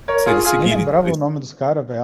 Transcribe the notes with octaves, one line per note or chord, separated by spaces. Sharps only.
A#4 C#5
F4 G#4
F4 G#4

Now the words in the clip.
Se eles Nem seguirem. lembrava o nome dos caras, velho.